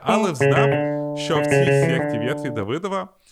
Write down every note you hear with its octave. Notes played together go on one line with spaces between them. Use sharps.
A3
C#3
C#3
D3
D3
C#3
C#3
E3
D3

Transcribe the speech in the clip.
але взнав, що в цій секті ветві Давидова